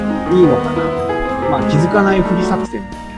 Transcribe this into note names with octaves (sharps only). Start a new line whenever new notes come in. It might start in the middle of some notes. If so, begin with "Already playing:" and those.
Already playing: G#3 C4
D#4
D#3
B3
B3
E4
B3
G#4
C4
C3
G#3
G3
D#4
G3
A3
F#3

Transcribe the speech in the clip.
いいのかなと。まあ、気づかないふり作戦みたい